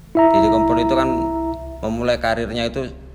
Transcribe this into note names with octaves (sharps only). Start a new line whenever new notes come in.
E4 E5 A#5